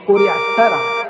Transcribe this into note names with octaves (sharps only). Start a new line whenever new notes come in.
A#4 D6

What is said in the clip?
قوري عفرا